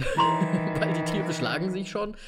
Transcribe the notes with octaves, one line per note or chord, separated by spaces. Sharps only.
D#3 E3 E4 A#5 C6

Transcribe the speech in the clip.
Weil die Tiere schlagen sich schon.